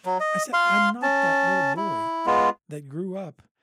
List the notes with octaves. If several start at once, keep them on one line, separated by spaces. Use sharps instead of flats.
F#3
D#5
F5 C6
C#4 A5
E4
G#3 B3 F4